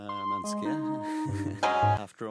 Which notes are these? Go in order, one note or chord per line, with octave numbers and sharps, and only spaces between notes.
C6
G#3
D#4
G2
F#3 G#3 C#4 G#5
G#2